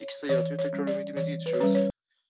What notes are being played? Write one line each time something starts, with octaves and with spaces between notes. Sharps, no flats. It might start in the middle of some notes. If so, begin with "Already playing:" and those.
Already playing: C#5
E3 C#5
C#5
G3 C#4
D5
E3 C#5
B4
C#5
G3 C#4 B4
C#5